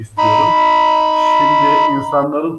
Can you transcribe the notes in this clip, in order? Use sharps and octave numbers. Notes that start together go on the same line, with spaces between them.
D#4 B5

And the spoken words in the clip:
istiyorum. Şimdi insanların